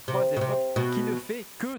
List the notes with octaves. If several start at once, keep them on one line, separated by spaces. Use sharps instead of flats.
C3
B2
C3
B2